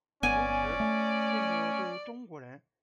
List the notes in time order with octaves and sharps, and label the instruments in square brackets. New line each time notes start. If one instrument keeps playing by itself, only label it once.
[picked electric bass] G1 B3 [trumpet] C#4 [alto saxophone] D5 [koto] G#5
[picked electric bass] A3